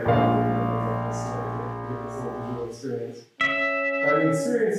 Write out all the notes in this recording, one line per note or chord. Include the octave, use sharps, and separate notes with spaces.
A#1 F5
C#4 E5